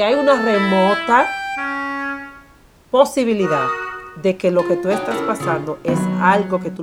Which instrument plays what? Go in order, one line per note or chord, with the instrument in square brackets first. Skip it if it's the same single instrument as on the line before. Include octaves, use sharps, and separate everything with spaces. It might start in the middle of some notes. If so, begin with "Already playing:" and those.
[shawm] A4
E4
G5
C#4
[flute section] F#4 A#4 D#6
[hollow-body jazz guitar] F4
D4 D#4 F#4 C#5 G5
C#4 E4 A4 A#4
C#3 F4
[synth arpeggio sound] D#3 [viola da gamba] F#3 [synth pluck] B3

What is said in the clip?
hay una remota posibilidad de que lo que tú estás pasando es algo que tú